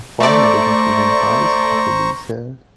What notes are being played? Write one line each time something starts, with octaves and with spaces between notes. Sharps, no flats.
A3 C5 D5 A#5 C#6